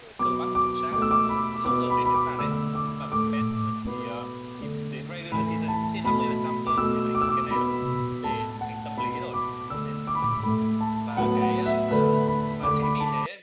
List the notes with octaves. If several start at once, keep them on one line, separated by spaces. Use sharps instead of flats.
B2 F#3 B3 D6
D6
B2 A3 D6
E6
D6
B5
B2 B3 D6
B5
B5
D6
D3 A3 E6
D6
A2 A3 D6
B2 B3
D3 A3
A2 E3 A3 B5
A5
B2 A3 B5
D6
B2 A3 E6
D6
E6
D6
B2 B3 B5
A2 A3 A5
F#5
B2 B3 B5
D6
D3 A3 E6
D6
B5
D6
A2 A3 B5
A5
A2 F#3 B3 F#5
F#5
E5
D3 A3 B4
B5
D3 A3 D6
B5
A5